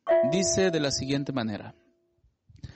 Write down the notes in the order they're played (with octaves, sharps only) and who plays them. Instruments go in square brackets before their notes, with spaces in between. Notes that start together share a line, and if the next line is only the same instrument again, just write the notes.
[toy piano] F4 D5 E5 F#5 C#6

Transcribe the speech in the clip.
dice de la siguiente manera.